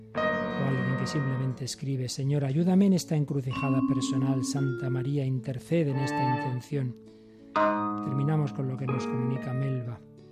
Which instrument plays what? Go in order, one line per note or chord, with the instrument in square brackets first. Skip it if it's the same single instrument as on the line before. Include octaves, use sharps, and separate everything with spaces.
[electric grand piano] G1 A#3 D#5 [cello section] F#3
[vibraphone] C4 C#4
F4
[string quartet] D3 A4 A5
[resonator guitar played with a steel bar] G#2 [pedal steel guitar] D#6
[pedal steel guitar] A#3 G#4
D#5